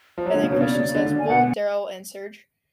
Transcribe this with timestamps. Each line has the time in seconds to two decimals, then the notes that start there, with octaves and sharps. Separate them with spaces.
0.18 F3
0.26 F#3 C#5
0.34 D3
0.43 C#3
0.50 B2 C#5
0.61 C#3 D5
0.95 D3
1.06 D3
1.19 G#5
1.29 B2 F#5